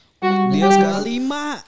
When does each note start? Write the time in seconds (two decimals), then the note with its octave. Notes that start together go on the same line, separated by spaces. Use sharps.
0.23 G3 F#4
0.61 G4